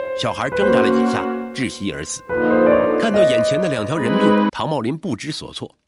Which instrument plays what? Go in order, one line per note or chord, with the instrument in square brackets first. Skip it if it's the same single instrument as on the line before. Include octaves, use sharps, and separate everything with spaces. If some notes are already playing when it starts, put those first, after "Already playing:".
Already playing: [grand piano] C5 C#5
B4
[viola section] A#3 C#4 F#4 [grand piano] C5
[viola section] D3 F3 A#3 D#4 [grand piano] B4
[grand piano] C5
D5
C#5
D#5
[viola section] G#3 C4 D#4 G#4 B4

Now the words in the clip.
小孩挣扎了几下，窒息而死。看到眼前的两条人命，唐茂林不知所措，